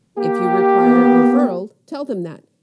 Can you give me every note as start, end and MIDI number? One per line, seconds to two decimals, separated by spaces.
0.17 1.59 58
0.17 1.59 67
0.81 1.45 59